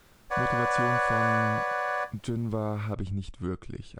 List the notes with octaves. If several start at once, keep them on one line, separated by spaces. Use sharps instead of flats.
B4 C#5 D5 F#5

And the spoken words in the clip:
Motivation von Jin war, habe ich nicht wirklich.